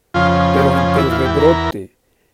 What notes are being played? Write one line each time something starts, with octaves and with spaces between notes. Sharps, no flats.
F2 C#3 F3 F4
G4
G#4
E2 E3 E4
F4
G4
A#4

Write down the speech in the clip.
pero ante el rebrote